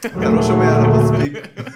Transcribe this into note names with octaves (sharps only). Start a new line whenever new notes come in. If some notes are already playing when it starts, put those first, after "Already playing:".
D#2 A#2 D3 F#3 G#3 A3